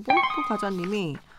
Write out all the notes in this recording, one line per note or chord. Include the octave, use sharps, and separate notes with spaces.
G5
C#6
C6
D#6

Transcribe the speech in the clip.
뽐뿌 과자님이